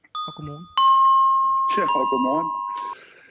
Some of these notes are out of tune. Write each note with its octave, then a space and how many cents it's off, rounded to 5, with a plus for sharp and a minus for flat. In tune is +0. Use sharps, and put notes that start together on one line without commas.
D#6 -10
C6 +40
B5 -30